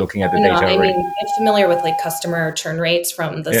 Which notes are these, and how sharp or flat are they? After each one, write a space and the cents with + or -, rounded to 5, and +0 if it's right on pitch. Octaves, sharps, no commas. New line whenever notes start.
G#5 -45